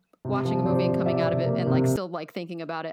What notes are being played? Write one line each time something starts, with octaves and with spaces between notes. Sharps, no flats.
C3
F3
C3 C5 D5
C3
C3 D5 E5
C3
A#3
C3